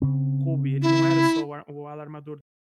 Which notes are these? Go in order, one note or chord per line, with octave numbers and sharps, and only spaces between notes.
C#3 C4
E4